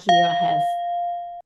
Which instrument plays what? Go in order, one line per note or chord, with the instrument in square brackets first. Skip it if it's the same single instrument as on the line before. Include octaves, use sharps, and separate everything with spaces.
[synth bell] F5